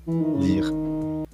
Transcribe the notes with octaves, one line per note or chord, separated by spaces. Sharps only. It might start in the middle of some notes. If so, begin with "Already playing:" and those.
E3
D#3
C#3
D#3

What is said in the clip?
lire.